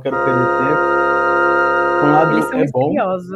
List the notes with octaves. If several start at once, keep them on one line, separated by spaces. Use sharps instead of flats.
C#2 F4 C5 A#5 D#6 F6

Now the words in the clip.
quero perder tempo. Por um lado eles são é bom.